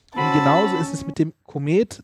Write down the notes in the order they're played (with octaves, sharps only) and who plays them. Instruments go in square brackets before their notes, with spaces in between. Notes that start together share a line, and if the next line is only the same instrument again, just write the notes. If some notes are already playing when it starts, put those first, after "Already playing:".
[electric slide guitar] C4 F#4 [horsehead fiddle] C#4 [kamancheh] A5 E6 [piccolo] B5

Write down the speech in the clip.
Und genauso ist es mit dem Komet.